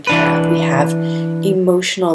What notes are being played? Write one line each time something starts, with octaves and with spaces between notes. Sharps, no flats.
E3 D4 B4